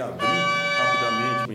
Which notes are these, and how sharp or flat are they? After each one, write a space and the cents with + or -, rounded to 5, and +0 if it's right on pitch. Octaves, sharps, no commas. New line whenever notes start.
D5 -30 G5 -45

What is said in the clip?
abrir rapidamente uma